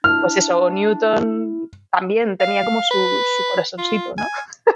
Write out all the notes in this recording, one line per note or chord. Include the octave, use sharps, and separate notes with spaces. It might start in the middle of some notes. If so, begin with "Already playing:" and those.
D4 E4 F6
F5
B4
F4
G#5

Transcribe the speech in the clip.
pues eso, Newton también tenía como su, su corazoncito, ¿no?